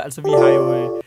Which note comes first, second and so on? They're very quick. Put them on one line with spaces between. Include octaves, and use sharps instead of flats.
G4 A4 D5 F4 C#5